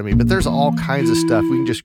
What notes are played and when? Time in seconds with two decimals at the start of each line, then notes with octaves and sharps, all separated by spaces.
0.12 A#1
0.40 E3 A#3
0.99 E4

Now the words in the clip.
of me, but there's all kinds of stuff. We can just